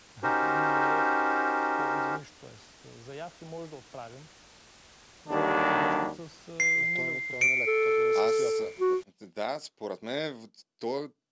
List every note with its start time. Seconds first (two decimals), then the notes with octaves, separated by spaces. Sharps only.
0.23 C#4 D#4 F#4 G4 A#4 C5
5.30 D#2 D3 F#3 G3 D4
6.60 C7
7.41 C#7 D7
7.67 A4
8.79 F#4